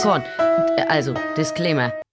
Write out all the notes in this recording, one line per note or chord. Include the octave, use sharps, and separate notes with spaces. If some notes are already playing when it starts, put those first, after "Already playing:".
Already playing: F#4 E5 F#5
E4 E5
D#4 D#5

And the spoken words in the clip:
Korn. Also, Disclaimer.